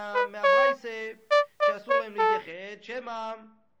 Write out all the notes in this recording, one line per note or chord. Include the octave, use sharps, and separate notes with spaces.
B4
C#5
D5
D5
C#5
A4